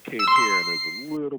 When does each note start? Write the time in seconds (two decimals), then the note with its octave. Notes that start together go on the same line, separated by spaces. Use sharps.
0.19 E6
0.28 C6
0.36 C7